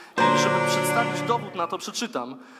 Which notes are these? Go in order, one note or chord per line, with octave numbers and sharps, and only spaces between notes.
A#2 D3 F#3 D4 C5 A#5